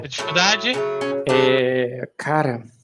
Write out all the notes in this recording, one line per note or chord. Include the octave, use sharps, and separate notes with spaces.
A2 F#3 A3 C#4
C#3 F#3 A3 C#4
C#4
C#3 F#3 A3 D4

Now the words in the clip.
A dificuldade? É, cara,